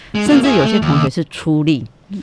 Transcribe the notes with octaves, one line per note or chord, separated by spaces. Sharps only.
G#3
F#3 A#3
E4 G#4
A3
D#2